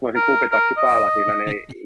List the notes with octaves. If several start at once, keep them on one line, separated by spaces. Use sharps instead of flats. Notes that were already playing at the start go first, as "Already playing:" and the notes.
A#4
A#4
D#5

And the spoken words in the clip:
mä olisin klubitakki päällä siinä, niin ei,